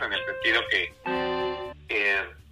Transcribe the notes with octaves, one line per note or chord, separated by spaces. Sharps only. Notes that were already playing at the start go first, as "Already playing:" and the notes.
C5
C4 F#4 C5 D5 A5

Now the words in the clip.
en el sentido que eh,